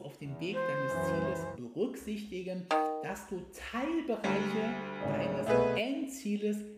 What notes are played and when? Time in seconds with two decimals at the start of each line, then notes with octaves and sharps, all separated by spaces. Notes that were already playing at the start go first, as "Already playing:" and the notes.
0.22 E2
0.54 C5
0.87 C#2 F#2 E3
2.71 D#3
4.24 D2 G3
5.00 G#1 C#3
5.46 C2 B2 A3 G#4 B4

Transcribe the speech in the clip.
auf dem Weg deines Zieles berücksichtigen, dass du Teilbereiche deines Endzieles